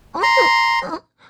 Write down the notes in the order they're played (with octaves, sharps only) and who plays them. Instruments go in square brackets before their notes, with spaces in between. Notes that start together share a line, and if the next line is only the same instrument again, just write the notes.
[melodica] A#5 C6